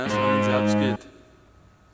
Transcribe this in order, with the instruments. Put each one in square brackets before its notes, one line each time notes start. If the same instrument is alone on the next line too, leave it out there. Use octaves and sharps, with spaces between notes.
[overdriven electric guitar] G#2 C5